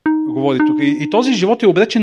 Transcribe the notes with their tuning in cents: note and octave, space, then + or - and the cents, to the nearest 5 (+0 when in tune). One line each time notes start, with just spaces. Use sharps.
D#4 +5
D#4 -35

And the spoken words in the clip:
говори тук. И, и този живот е обречен